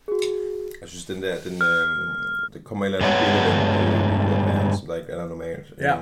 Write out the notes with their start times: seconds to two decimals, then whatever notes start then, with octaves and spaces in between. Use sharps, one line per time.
0.08 F#4 G#4
1.61 F6
3.01 G2 G3 G#3 B3 C#5 F#5